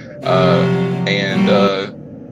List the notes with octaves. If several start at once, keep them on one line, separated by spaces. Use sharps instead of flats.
C3 F3 F#3
A#2 F#3 G3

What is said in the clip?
Uh, and uh,